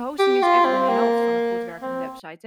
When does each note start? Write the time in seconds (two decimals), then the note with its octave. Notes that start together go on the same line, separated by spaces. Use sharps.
0.19 G4
0.42 F4
0.65 C4
0.89 A#3
1.82 C4